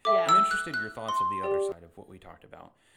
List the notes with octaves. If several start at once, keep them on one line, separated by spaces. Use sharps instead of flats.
A4 E5 G5 D6
E6
F#6
F#6
C6
G4 D5 G5